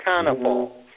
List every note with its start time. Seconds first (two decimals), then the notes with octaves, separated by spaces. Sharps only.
0.17 G2
0.26 C3
0.35 B2